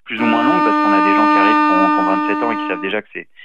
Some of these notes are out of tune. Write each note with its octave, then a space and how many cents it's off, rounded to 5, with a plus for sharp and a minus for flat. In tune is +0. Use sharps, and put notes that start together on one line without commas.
D4 +45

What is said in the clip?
plus ou moins longue parce qu'on a des gens qui arrivent qui ont, qui ont 27 ans et qui savent déjà que c'est